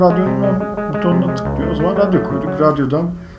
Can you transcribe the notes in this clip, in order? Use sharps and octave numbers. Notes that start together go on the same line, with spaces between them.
G#3
C3
G#3
G#3
G#3
G#3
C3
G#3
C#2
A3
A3
F#3
A3
C#3
F#3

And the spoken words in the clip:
radyonun on butonuna tıklıyor. O zaman radyo koyduk. Radyodan